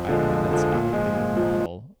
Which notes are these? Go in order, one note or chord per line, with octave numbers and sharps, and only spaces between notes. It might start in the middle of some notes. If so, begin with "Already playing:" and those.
Already playing: F2
D3 F3 G#3
F2
D3 F3 G#3
A#2
F3 G#3
A#2
F3 G#3